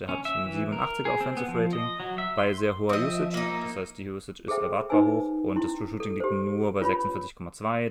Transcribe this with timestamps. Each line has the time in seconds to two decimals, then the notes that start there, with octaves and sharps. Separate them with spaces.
0.09 C#4
0.25 E5
0.45 E3
0.72 A#4
1.05 G#4
1.21 C4
1.37 B3
1.48 F3
1.73 D#5
2.00 F#3
2.18 E5
2.38 C6
2.89 F3 C4 D#5 E5
3.34 A#3 D#4 A#4 E6 A#6
4.48 G#4 A4 C5 E5 G5
4.89 D#4 B4 C5 G#5 E6
5.56 C#4 E4 C6
6.00 A4
6.20 G4 C5
6.81 C#4 F4 B4 C#5 B5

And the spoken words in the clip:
Er hat ein 87er Offensive Rating bei sehr hoher Usage. Das heißt, die Usage ist erwartbar hoch und das True Shooting liegt nur bei 46,2.